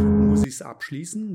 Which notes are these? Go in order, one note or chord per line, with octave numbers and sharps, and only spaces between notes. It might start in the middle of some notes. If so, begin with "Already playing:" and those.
Already playing: F1 D#2 C#3 G#3